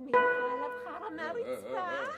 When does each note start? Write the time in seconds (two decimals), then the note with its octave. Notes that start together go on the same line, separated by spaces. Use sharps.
0.14 B4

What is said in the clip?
מעיפה עליו חרא מהרצפה.